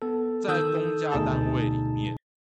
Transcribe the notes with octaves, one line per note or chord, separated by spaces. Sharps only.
B3 A4
D#3 A4 D#6 E6 G6
D2 B2 D#4 G#4 A5